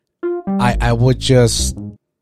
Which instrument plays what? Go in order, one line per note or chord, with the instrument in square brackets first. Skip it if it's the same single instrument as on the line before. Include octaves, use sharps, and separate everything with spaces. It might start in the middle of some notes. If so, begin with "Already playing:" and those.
[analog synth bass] F4
G3
G#1
A1
C2
G#2